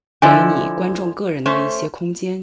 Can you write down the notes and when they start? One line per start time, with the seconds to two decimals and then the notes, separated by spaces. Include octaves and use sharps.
0.22 D3 F3 E4 D#5 G#5
1.46 A3 C#4 C5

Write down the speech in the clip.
给你观众个人的一些空间。